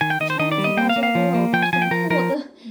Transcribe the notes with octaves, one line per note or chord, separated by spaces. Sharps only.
D#3 G#5
G5
D#3 D#5
C5
D#3 D#5
D5
G3
D#5
A#3 G5
F5
A#3
F5
F3
A#3
F3 G5
G#5
F3 G#5
G5
F3 A#4
F3 A#4